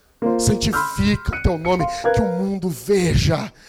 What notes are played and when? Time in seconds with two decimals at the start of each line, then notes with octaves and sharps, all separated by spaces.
0.22 A#3 F4 C5
0.73 B5 C6 E6 F6 G6
1.32 F#6 C#7 D#7
1.65 C#7
1.79 F5 C6
2.04 A#4 B4 F5 F#6 G#6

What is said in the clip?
Santifica o teu nome, que o mundo veja